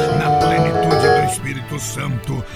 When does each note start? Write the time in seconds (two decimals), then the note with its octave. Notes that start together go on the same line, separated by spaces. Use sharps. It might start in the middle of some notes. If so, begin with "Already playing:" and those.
Already playing: D2 A#4 C5
0.08 F3
0.26 D3
0.41 A1 A4 B4
0.58 E3
0.75 G#2
0.91 F2 G4 A4
1.03 F#3 G#4 A#4